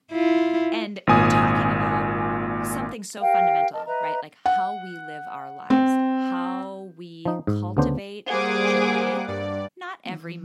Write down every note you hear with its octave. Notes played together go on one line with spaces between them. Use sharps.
E4 F4
G#1 A#2 G#5 D#6
G4 A#4 F5 G5
A#4 D#5 A5
B4 D#5 E5 A#5
F#5
C4
F3 D#4
G#2
D2 C#3 B3 D4 C5
G3 A#3 G#4 C5 F#5 D6
G2 D5